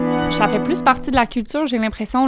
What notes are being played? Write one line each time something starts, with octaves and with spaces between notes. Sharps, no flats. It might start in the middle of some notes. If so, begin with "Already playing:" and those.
Already playing: E3 B3 D4
F#5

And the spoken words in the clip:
Ça fait plus partie de la culture, j'ai l'impression.